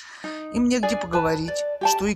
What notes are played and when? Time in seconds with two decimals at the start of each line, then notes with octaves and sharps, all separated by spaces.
0.24 D#4
0.83 D4 G#4 D5 G#5
1.13 B4 A5
1.48 D5
1.81 G4 G5 A5